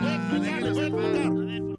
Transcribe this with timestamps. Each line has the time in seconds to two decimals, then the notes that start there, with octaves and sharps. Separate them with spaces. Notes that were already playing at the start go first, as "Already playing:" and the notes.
0.01 A#2 F3 G3 A#3
0.31 D4 F4
0.62 A2 F3 D#4 G4
0.93 F4 A4
1.03 D#4 G4
1.13 D4 F4
1.23 A2 F3 D#4 G4